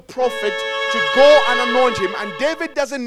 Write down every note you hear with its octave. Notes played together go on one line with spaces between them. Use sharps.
A4 C#5